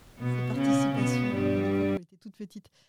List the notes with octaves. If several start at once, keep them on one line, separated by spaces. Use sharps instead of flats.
B2 B3
C#3 C#4
B2 B3
G2 G3